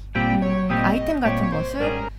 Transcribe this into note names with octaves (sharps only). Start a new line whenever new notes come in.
A#2 G3 C4 G4 G5
C#5
A#2 G3 C4 G4 D#5
A#2 G3 C4 G4 C#5
C#5
C5
G#2 G3 C#4 G#4 A#4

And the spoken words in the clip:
음, 아이템 같은 것을